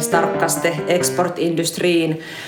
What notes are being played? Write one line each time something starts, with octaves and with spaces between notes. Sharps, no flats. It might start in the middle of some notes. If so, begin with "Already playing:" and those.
Already playing: A#3
G3
D3
D3
G3
C3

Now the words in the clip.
starkaste exportindustrin